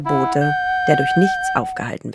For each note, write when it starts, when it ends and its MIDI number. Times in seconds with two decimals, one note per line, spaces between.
0.06 0.33 64
0.06 1.82 78
0.41 1.56 91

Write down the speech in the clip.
Bote, der durch nichts aufgehalten